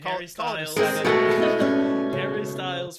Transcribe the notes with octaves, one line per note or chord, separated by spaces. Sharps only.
G#3 C4 G#4 A#4
B2 G#3 A3 F#4 A4
B3 E4 D#5
G3 C#4
C#3